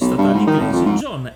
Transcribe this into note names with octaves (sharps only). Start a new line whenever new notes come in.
B1
G2
G#2
D#3
G#1
F2
G#2